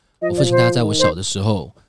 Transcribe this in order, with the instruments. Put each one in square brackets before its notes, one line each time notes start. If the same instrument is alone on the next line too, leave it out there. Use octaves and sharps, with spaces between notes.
[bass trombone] F3 [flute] D#5
[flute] D5
C5
[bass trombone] D#3
[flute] C5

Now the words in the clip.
我父亲他在我小的时候